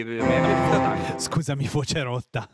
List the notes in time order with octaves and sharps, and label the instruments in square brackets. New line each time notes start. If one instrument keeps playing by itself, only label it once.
[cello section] F2 E3 [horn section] C3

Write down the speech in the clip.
A me è No, piaciuta vo- tanto. Scusami, voce rotta.